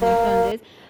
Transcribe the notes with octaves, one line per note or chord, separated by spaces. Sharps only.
A#3